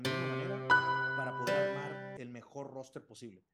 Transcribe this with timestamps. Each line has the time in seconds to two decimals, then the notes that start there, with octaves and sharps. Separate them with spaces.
0.05 C3
0.70 B5 F#6
1.47 G3